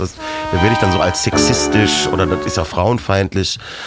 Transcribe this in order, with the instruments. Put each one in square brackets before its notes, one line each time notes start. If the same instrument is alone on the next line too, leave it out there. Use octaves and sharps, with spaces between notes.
[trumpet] D#4
[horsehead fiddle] G5 B5
[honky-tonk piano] D2 [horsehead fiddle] G#4 D5
[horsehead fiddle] F#4 [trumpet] F#5
[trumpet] C#5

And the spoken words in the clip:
Das, da werde ich dann so als sexistisch oder das ist ja frauenfeindlich,